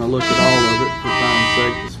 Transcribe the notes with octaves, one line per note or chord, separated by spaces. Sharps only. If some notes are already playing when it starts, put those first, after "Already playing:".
A3 E4
D#4 G4 B5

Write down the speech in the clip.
to look at all of it for time's sake this